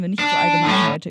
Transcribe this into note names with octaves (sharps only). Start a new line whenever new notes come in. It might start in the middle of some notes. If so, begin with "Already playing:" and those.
D4
A2 C#4